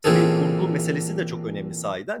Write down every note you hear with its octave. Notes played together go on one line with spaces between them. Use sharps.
A1 A#2 C4 G#4 A4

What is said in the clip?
Tabii kurgu meselesi de çok önemli sahiden.